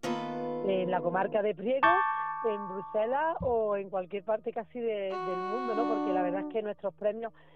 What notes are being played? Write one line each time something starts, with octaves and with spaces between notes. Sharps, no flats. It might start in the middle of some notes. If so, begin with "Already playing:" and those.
D#3 A#3 B3 F4 A4 B4
A5 C#6 D6 G6 A6
F#4
D4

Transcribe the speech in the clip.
en la comarca de Priego, en Bruselas o en cualquier parte casi del mundo, ¿no? Porque la verdad es que nuestros premios